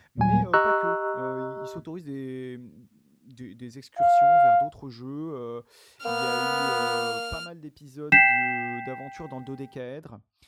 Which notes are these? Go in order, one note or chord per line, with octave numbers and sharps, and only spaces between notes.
D#2 A#2 F#3 G3 G#5
G4 D#5 A#5 C#6 E6 F#6
F5
A#3 B3 F6
G5 G6 B6 C7 E7